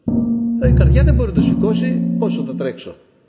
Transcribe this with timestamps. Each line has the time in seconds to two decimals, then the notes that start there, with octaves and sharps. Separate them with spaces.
0.08 A#3
0.63 C#2 B2 F3
1.37 F3 A#3 C4 C#4